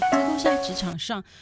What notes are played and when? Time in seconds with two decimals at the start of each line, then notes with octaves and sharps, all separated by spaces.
0.02 F#5
0.12 C#4 E5
0.46 C#5 F#5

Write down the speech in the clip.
嗯、这都是在职场上